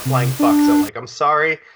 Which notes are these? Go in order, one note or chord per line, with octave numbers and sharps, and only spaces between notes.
C3
D4